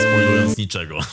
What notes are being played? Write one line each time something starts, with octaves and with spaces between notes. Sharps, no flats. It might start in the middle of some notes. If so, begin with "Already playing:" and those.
Already playing: A2 A3 D4 A4 C5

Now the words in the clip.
spoilując niczego.